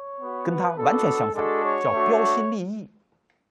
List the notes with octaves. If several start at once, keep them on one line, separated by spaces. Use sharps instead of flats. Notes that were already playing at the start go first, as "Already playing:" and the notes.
Already playing: C#5
B3 F#4
B4
B3 D4 F#4 A4
G#3 D4 F#4 A4
C#5
A3 D4 F#4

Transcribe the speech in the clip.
跟它完全相反，叫标新立异。